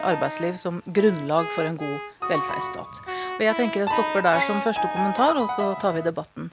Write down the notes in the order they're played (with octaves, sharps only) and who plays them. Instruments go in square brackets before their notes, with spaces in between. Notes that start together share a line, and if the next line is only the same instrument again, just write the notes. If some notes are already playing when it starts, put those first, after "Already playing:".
Already playing: [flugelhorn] D#4
[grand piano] A5
[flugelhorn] E4
G#4
G#4
[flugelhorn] F#4 [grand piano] D#6
[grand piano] C#6
B5
C#6
[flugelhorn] F#4
E4
[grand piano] A5
[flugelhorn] D#4 [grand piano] B5
[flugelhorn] C#4 [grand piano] G#5
[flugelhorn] D#4 [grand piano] G#5
[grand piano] G#5
B5
D#6
B5
F#5
E5